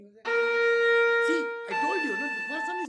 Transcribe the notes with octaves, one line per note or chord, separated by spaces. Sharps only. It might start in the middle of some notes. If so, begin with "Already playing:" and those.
A#4
A5